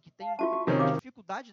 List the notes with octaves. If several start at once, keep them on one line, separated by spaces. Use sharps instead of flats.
F5 A5
F4 F#4 E5 A5 C#6
F#4
C3 D#3 C#4
A#4 F5 D6